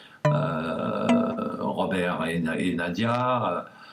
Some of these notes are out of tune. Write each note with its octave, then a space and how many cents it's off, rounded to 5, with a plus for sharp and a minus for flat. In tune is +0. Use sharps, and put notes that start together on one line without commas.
D3 +10 D5 +35 B5 +0
A#3 +40 E5 +5